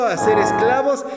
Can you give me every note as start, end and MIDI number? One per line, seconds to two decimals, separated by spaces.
0.18 0.73 35
0.18 0.73 42
0.18 0.73 45
0.18 0.88 80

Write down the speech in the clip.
a ser esclavos